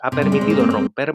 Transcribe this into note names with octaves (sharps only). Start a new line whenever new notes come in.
C3
G3
G#3
C4
A#3
C4
C4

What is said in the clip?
ha permitido romper